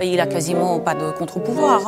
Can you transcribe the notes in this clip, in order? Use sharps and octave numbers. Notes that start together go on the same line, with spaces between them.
C#3 G3
F3 G3 B3 E4 F4 G4
A#3
F#4 C#5
D3 G#3
G3 B3 G4 D#5 A#5